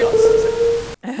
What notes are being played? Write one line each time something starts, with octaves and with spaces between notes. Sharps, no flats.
A#4
A4
A#4